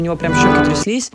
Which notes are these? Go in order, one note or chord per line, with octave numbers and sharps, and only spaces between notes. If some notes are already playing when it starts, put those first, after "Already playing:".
E2 D3 G3 B3 B4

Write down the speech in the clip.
него прям щеки тряслись.